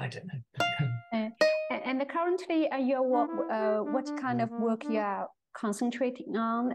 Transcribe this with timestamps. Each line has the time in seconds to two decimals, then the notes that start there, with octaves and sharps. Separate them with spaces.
0.60 F5
1.41 D#5
3.12 D4
3.28 E4
3.57 G4
3.84 D4
4.04 D4
4.26 B2
4.48 A#3
4.79 D4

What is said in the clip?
I don't know. uh, and currently, uh, your what uh, what kind of work you are concentrating on?